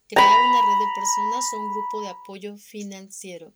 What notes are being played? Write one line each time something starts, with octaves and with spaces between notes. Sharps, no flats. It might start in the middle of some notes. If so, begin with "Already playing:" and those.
A#5 B5